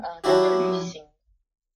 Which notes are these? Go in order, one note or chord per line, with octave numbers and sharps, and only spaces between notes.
F#3 D4 E4 F#4 G4